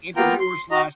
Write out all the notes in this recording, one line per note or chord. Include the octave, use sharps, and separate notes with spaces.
A#3 B3 F4 G5 A#5
C6
F#4 D#5 A#5